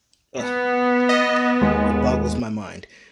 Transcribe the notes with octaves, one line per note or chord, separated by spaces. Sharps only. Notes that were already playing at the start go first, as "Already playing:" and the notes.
B3
D#5
D#2 G#3